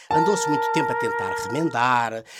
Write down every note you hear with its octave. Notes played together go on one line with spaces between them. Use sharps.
A#4 A5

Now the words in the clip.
Andou-se muito tempo a tentar remendar,